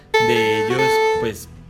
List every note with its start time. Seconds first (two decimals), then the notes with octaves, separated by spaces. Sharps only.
0.14 A4
0.36 A4
0.70 F#4
0.78 A4